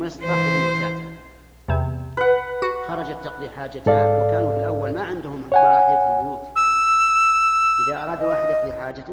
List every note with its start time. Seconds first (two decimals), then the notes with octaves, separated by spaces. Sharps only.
0.22 E3 C5
1.68 E2 C3
2.17 B4 F#5
2.62 F#4
3.86 G#2 A4 D5 F5
5.52 C#5 F#5 G#5
6.56 E6
8.19 D#5